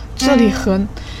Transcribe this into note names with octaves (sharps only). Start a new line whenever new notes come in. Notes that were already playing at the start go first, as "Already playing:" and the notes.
C4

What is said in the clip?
这里和